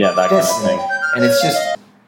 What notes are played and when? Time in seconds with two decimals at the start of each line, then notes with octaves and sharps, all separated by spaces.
0.03 D6
0.27 E5
0.49 B5
0.61 C#5
0.78 G5
0.90 G6
1.02 F6
1.18 C#5
1.40 F5
1.54 D#5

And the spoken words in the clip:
yeah, yeah, that kind of thing. And- it's just